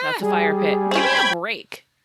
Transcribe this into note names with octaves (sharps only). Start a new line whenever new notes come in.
G3 G#4
C4 C#4 G5 B5 G#6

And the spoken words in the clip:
That's a fire pit. Give me a break.